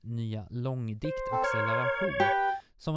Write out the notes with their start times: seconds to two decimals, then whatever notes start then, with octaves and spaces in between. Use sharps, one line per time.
1.04 C5
1.32 C4 A4
1.43 A#4 C#5
2.20 G4 B4 G5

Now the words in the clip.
nya långdikt Acceleration som